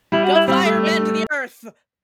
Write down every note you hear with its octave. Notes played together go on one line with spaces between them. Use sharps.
G3 E4
F#4
E4
G3 C4
A3